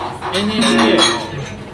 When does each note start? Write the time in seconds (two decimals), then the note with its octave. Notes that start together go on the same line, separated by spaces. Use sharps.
0.58 A#3
0.63 C#5
0.67 G#4
0.71 F4
0.76 E4